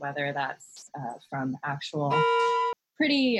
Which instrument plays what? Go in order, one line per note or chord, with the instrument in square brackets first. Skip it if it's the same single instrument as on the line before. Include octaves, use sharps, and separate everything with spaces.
[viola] A#4 [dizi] B5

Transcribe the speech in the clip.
whether that's uh, from actual pretty